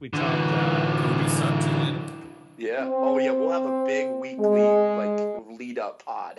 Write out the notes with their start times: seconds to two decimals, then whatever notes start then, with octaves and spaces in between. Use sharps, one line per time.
0.13 D3 E3
2.79 C4
4.39 G#3